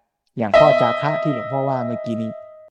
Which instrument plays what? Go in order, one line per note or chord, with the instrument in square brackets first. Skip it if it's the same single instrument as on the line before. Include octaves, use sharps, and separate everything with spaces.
[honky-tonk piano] D#5 E5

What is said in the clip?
อย่างข้อจาคะที่หลวงพ่อว่าเมื่อกี้นี้